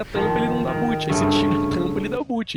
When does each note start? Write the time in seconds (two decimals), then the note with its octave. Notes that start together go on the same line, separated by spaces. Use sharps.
0.15 D#3 F3
0.67 D#3
1.09 G2 C#3 A3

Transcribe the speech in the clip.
a tampa ele não dá boot. Aí você tira a tampa ele dá boot.